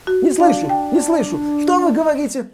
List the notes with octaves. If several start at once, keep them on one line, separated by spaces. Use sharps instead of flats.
F#4
D4 F5
G5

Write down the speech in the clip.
Не слышу, не слышу. Что вы говорите?